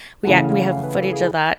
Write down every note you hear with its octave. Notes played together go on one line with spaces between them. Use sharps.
C#3 E3 A3 F#5
F5
F5
B4
A4
G#4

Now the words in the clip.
We got, we have footage of that.